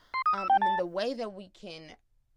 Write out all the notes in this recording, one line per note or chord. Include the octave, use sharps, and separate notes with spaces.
C6
D#6
E6
G5
A5